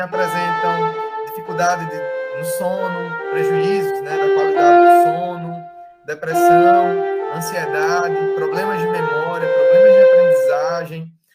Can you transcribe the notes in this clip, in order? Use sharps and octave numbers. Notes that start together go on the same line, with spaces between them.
A4
A4
C5
A#4
G4
G4
F4
F4
G4
A4
G4
G4
A4
A#4
C5